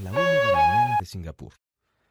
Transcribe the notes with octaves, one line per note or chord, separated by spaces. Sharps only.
C#5
G#5